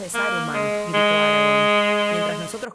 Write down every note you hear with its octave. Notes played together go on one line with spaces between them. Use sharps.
A#3
G#3
G#3